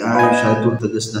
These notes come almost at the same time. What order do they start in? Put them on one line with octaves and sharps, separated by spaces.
B4 G#5 D#5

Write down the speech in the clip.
Aisyah itu tegasna